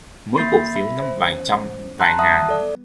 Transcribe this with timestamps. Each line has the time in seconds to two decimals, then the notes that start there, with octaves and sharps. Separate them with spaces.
0.37 A#3 E5 B5 G6 A6 C7
0.76 E5 B5
1.02 C5
2.00 A5 A#5 C6 F#6
2.19 E5 F#5 A5 D#6 F#6
2.49 A4 D5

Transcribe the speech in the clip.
mỗi cổ phiếu nắm vài trăm, vài ngàn,